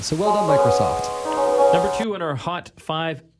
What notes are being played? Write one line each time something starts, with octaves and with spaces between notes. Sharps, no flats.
G#3
C#4
B3
D#4
C#4
B3
C#4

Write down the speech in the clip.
So well done, Microsoft. Number two in our Hot 5